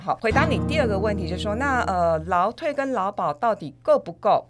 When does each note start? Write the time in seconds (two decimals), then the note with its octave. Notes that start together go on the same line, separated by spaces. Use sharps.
0.31 E2 A#2 D#3 F3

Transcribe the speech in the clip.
哈，回答你第二个问题，就是说那呃，劳退跟劳保到底够不够？